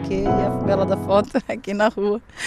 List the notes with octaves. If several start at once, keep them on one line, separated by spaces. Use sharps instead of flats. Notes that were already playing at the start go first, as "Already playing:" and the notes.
Already playing: F#2 C#3 E3
B2 F#3 A3 C4 E4 F#5
G2 E3 G#3 B3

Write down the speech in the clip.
quê, e a bela da foto aqui na rua,